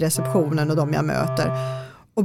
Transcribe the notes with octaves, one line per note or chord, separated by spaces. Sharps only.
C3
C#3
C3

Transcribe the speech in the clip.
receptionen och de jag möter. Och